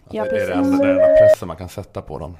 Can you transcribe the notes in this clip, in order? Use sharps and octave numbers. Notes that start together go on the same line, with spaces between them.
C5
C#4
C#5
D#5